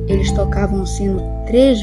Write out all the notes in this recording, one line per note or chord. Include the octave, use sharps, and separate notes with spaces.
C#2 C#3 G3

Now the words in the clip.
eles tocavam o sino três